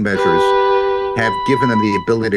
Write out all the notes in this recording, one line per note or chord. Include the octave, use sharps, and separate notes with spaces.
G4 B4
B5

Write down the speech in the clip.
measures, have given them the ability